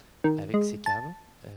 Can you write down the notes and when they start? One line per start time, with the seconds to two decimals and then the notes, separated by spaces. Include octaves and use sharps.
0.24 D#3
0.54 G#3
0.86 A5